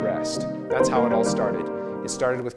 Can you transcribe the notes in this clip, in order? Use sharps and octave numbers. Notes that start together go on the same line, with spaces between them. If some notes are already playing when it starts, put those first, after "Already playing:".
Already playing: C3 D#3 G3 A#3 D#4 D#5
C3 D#3 G3 A#3
A#4
D#3 G3 A#3 C4 C5
A#3 A#4
G3 G4
D#3 G3 A#3 G4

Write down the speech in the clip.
rest. That's how it all started. It started with